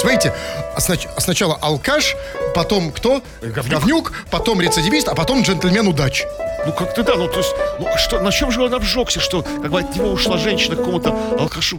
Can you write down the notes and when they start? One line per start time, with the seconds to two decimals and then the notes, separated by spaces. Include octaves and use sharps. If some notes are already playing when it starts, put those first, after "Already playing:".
Already playing: B4 C#5
0.10 E5
0.15 D5
2.00 C#5
2.35 C#5
2.40 B4
4.39 A4
4.66 A4
4.93 B4
5.20 C#5
5.59 C#5
5.99 C#5
6.20 D5
6.39 E5
6.59 D5
6.80 C#5
7.06 B4
7.33 C#5
7.59 D5
7.86 E5
8.13 D5
9.18 C#5
9.46 D4
9.72 C#4
9.99 B3
10.26 A3
10.52 B3
10.78 B3
11.05 A3
11.31 B3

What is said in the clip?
смотрите. Снач- Сначала алкаш, потом кто? Говнюк. потом рецидивист, а потом джентльмен удачи. Ну, как-то да, ну, то есть, ну, что, на чем же он обжегся, что, как бы, от него ушла женщина к какому-то алкашу,